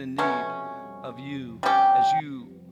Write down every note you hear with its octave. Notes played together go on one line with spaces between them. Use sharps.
B2 A3 C#4
G3 C#4 G4